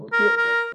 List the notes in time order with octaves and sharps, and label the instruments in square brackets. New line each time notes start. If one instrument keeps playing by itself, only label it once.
[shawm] A#4
A#4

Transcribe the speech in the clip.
Porque